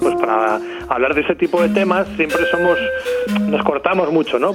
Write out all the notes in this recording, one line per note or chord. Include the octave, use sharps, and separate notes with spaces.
F4
G#3
C5
B4
G#3